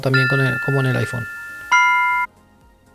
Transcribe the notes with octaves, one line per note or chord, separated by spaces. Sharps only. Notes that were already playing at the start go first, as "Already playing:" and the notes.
F6 A6 E7
B5 F6 C7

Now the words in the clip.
también con el- como en el iPhone?